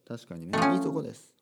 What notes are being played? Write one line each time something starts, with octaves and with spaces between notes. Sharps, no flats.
F3 A3 C#4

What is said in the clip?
確かにね。いいとこです。